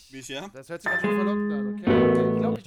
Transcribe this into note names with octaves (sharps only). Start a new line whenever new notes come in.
A6
G#3
A1 A3 B3 F#4 A#4